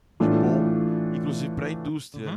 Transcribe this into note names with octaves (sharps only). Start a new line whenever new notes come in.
A2 E3 A3 D4 F4